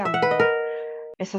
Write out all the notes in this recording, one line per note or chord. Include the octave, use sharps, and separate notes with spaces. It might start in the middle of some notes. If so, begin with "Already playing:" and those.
E5
F#5
B4
D#5
A#4